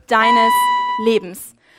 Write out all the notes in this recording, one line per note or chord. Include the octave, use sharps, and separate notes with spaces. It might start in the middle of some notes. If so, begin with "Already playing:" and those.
B5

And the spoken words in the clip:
deines Lebens.